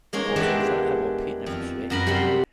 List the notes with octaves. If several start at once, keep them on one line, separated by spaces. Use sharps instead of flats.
G#3 A#3 C#4 D#4
E2 E3 G#3 D4 G4 F#5
F2
F#2 A#4 B5
C3 G3 F#5 B5 C6